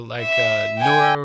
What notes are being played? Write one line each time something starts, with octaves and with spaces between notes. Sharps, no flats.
E5
G5 G#5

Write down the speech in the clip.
like uh, newer